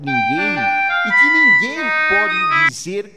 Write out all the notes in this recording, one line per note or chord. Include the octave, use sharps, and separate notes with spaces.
G5
D4
G5
F5
B5
D#4
D#6
E4